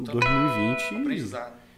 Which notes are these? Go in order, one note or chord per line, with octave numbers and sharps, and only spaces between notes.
B4 E5